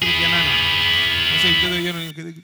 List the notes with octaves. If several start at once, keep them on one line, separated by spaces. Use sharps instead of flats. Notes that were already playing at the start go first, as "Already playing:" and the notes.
E4 G#4